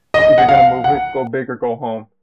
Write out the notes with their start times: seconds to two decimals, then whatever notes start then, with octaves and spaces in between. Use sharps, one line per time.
0.14 D#5
0.38 F#5
0.49 F5
0.84 F#5